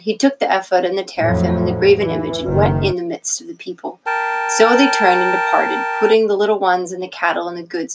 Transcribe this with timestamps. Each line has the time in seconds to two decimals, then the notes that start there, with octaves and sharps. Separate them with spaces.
1.18 F2 A2 F#3
2.00 E3
2.44 F#1 D#3
4.06 A#4 G5 A5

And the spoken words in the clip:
He took the ephod and the teraphim and the graven image, and went in the midst of the people. So they turned and departed, putting the little ones and the cattle and the goods